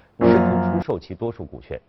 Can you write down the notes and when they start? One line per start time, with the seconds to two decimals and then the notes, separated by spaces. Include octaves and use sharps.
0.21 F#2 A#2 F3 A#3 F4